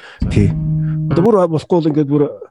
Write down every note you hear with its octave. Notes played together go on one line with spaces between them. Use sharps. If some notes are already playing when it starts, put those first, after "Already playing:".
D#3
C#3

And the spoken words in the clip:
Тий. Одоо бүр болохгүй бол ингээд бүр